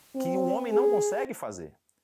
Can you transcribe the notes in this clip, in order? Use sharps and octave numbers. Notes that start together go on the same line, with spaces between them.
C4
G#4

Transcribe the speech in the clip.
que o homem não consegue fazer.